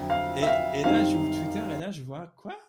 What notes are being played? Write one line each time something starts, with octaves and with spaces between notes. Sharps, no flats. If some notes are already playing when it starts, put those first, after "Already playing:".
Already playing: F2 D3 F#3 E4
F5
E5
F5
F#2 D#3 G3 C4 D#4 F5